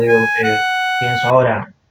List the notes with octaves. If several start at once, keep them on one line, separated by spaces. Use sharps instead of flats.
G#5
F#5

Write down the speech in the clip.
Digo, eh, pienso ahora